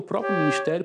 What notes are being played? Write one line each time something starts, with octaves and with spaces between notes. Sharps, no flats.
G4 C#5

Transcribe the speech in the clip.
próprio ministério,